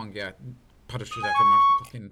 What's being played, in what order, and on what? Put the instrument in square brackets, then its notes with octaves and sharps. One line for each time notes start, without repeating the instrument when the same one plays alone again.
[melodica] D#6
G#5
C#6